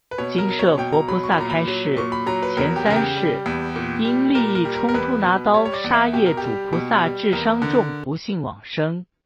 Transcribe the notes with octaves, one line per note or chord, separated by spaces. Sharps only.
B4
B2 C#5
A#4
F#3
C#5
B2 G5
A#5
F#3 B5
C#6
B5
A#2 A#5
B5
F#3
A#2 C#6
B5
F#3 A#5
B4
E2 A#4
G4
C#3 A#4
G4
G3
E2
A#2
G3
A#2 A#4
A#4
G3
A#4
A#4
E2 B4
B2
G3 C#5
C#5
D5
E2
E5
B2 G4
A#4
G4
G3
B2
G3
E2 A#4
D3